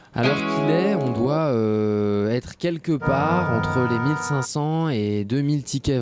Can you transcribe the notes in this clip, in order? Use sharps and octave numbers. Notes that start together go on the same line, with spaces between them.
E3 G#3 C#4 F#4
G1 F2 D#3 B3 A#4